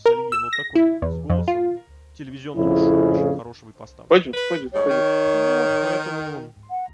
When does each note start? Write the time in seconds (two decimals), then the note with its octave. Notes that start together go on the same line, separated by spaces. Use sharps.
0.06 A#4
0.32 E6
0.53 A#6
0.75 E4
1.02 E2
1.30 F2
1.48 F4
2.56 F2 A2 C#3 E4
4.34 B4
4.73 D#2 G#2 G3 C#5
4.89 D#3
6.70 F#5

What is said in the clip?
Салье, но такой с голосом телевизионного шоу очень хорошего и поставлен. Пойдет, пойдет, пойдет. Вот, поэтому